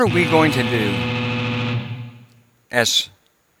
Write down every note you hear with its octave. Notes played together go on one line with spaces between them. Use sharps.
A#2 B3